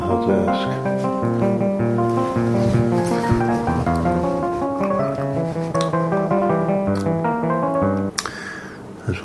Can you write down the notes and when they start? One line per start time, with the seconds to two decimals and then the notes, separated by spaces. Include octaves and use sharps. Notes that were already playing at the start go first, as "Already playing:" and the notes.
Already playing: F4
0.10 A#3
0.29 G3
0.47 C4 F5
0.66 C3
0.85 G3 G5
1.04 C4
1.22 A#2
1.42 G3
1.61 G3
1.79 A#2
1.98 F4
2.17 C4
2.36 A#2
2.54 G3
2.74 A#2
2.92 F3
2.98 G#5
3.11 A#3
3.24 A#5
3.30 A#2
3.40 G5
3.49 A#3 G#5
3.67 E2 G5
3.86 E2 F5
4.05 F3 F5
4.23 C#4
4.43 F4
4.62 C#4
4.80 G3
4.90 C#5
4.99 C#3 E5
5.18 C#3
5.36 E3
5.56 E3
5.74 E3 C#5
5.93 E3 C5
6.12 G3 G4
6.31 G3 F4
6.42 F4
6.50 E3 G4
6.69 G3
6.87 G2
7.06 E3
7.24 A#3 A#4
7.43 E3
7.50 C5
7.63 C#4
7.75 C#5
7.82 G2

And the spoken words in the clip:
how to ask. As